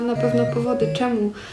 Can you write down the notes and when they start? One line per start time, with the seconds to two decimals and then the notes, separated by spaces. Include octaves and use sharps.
0.15 C#3 D#5
0.32 B2
0.49 C#3
0.66 C#5
0.82 D#3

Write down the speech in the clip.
na pewno powody, czemu,